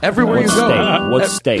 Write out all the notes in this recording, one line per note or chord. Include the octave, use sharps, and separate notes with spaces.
F3 A#3 B3 D4
G#3 E4 C#6 D6 F#6
G3 G4 F7